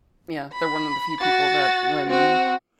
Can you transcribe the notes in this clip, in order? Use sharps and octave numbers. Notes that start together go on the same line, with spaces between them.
B5
F#4 A6
C4 F#4